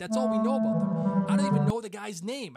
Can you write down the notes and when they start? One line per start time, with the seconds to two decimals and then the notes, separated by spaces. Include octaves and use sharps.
0.09 A3
0.44 A3
0.73 E3
0.79 G3
0.92 E3
1.04 G3
1.15 G3
1.27 G3
1.39 G3
1.51 D3